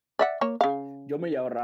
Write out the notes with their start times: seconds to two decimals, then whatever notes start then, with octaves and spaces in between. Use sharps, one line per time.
0.19 D5 E5 F#5
0.41 A#3 C#5
0.61 C#3 F5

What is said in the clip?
Yo me voy a ahorrar